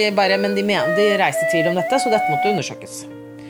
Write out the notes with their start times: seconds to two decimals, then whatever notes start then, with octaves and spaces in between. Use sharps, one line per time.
0.23 B4
0.78 D#5
1.33 E5
1.78 E5
1.88 F#5